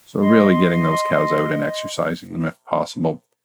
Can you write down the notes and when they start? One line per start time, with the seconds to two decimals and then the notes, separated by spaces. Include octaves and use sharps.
0.19 D#5 C6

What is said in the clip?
So really getting those cows out and exercising them if possible